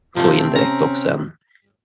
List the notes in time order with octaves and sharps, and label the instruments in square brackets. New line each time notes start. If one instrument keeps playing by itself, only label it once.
[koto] C3 A3 [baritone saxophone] F3 [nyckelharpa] C4
[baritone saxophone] C#4 [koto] A#5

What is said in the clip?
då indirekt också en,